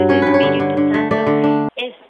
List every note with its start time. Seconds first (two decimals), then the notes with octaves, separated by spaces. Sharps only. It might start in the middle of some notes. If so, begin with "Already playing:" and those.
Already playing: G2 F#3
0.09 C#4 C#5
0.22 G2 B4
0.34 C#5
0.43 D3
0.60 D3
0.77 D3
0.94 A3
1.11 A3 D5
1.27 D3
1.44 D4